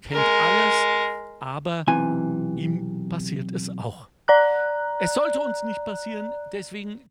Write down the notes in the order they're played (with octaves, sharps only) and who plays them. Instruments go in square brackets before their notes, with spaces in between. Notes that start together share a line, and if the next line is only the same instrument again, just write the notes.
[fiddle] G#3 A#4
[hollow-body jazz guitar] B1 C3 E3 G#5
[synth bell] D5 A#5 F#6